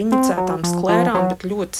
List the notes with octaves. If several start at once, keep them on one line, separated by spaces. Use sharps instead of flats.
C4
F#3
F3
F3
F#3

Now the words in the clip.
inicētām sklērām, bet ļoti